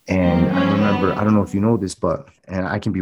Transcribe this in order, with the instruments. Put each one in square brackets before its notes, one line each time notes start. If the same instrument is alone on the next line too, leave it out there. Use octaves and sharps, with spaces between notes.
[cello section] F#2 D#3 F#3 A#3 [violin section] C4
[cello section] F3 A3 C4 [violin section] C#4
[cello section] D#2 D3 F#3 [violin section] B3